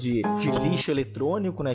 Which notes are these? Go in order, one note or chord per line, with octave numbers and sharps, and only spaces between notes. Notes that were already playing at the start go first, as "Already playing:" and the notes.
G#3 G#5
C3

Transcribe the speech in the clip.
de, de lixo eletrônico, né?